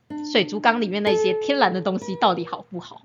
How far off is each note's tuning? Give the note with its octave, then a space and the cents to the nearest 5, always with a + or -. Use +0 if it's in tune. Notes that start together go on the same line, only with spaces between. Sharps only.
D4 +30
A4 -30
B4 -45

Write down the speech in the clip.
水族缸里面那些天然的东西到底好不好？